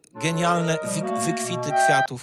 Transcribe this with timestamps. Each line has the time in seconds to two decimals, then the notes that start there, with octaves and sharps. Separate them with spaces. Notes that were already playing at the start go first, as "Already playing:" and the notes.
0.14 D4 F4 A4 C#5
0.53 A#4 D#5
0.82 B2 F3 G3
1.02 A3 A#3 F#4
1.43 B2
1.69 D#5 E5 G5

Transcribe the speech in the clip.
genialne wykwity kwiatów